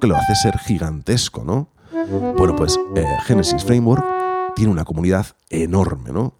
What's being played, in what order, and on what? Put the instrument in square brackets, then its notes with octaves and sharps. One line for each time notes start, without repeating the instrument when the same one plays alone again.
[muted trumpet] G5
[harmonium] E4
G2
B3
F#4
D4
F#4
G2
A5
G3
F4
G2
[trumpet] F#4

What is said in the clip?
que lo hace ser gigantesco, ¿no? Bueno, pues eh, Genesis Framework tiene una comunidad enorme, ¿no?